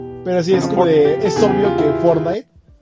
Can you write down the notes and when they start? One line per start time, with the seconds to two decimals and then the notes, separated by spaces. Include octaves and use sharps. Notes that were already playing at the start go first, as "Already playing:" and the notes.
Already playing: E2 B2 G4
0.51 F2 C#3 F3
1.05 G4
1.25 A4
1.36 E2 C#3 E3 G#4
1.50 G4
1.65 F4
1.78 E4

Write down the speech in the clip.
Pero sí, es como de... Es obvio que Fortnite